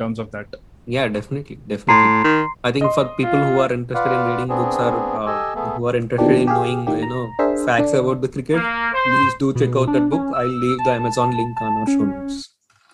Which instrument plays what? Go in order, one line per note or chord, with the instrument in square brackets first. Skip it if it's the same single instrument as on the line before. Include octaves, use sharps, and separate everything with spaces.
[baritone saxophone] A2 [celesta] A#5 C6 C7
[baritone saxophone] D#3
[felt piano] D#5 C6
[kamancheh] F4
[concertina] F4 B4 D5 F5 F#5
B3 C4 D4 G#4
G4 A4 D#5 G#5 E6
A3 B3 G#4 A4
[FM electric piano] B2 D#3 F3 A#3 D4 G4
G4 G#4 F5
A2 D#3 A#3 G4
A#5
D4 G#4 A#4 C5 E5
D3 D4
[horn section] A#3
C5
[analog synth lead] B2
D4
C#4
E6
A5
A5
C#4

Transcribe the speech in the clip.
terms of that. Yeah, definitely, definitely. I think for people who are interested in reading books or uh, who are interested in knowing, you know, facts about the cricket, please do check out that book. I'll leave the Amazon link on our show notes.